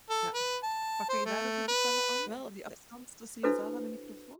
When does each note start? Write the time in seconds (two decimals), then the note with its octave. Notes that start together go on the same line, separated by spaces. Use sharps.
0.10 A4
0.34 B4
0.63 A5
1.09 C5
1.25 A3
1.68 B4
3.43 D4 E4 F#4 A4 B4 C5